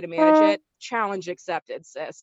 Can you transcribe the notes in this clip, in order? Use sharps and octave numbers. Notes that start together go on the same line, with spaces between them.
D#4